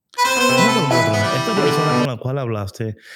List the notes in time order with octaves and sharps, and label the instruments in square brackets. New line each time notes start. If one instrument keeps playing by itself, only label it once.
[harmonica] B4
[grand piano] C4 [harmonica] C5
[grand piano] B3 [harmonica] C5
[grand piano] C3 C4
[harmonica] B4
A4
[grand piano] E3 E4 [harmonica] B4
[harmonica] B3
G3
[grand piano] D3 D4
B2 B3